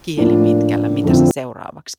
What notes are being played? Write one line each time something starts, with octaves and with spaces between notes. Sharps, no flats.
A2 F3 A#3 D4
F2 D3 F3 C4 E4